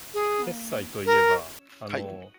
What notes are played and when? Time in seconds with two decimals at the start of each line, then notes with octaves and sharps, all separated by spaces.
0.14 G#4
1.05 A#4